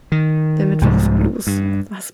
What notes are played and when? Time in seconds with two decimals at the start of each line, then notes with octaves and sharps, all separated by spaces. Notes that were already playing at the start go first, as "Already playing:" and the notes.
0.12 D#3
0.81 C2 G#2 C3 F3
1.47 G2